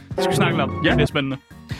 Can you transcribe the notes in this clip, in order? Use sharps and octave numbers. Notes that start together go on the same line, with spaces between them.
C4 F4 G4 C#5 F#5 A#5
F#2 B2 D3 F3 G#3
C#6
C2 B2 D3 F3 F4 E5